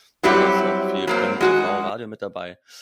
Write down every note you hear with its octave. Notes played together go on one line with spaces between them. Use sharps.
F#3 G3 C4 E4 G4 F#5
F#3 A#3 C4
G#3 F#4